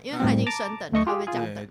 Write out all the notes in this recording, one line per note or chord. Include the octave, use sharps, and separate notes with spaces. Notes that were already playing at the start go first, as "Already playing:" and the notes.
A2 G3 C4
A5 A#5 D6
D2 A3 D#5 C#6
F4 G4 G#4
F4 G#4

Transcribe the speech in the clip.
因为他已经升等了，他会被降等？